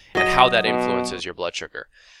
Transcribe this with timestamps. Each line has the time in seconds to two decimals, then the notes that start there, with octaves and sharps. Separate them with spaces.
0.15 F#3 D#5
0.65 B2